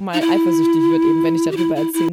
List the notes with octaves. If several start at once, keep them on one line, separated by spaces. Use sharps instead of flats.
D#4
E4
G4
E4
E4
E4